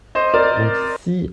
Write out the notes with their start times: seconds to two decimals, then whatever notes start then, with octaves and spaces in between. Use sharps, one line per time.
0.15 C5 D#5
0.34 A#4 D5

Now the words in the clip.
Donc si